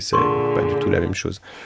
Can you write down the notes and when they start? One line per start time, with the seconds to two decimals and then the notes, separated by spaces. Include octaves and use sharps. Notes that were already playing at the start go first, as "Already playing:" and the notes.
0.13 A#2 D3 G#4 A#4 C6 C#6